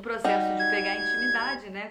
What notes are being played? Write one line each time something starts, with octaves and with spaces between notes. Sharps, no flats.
G3 D#4 F#4
G#6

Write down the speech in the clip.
processo de pegar intimidade, né,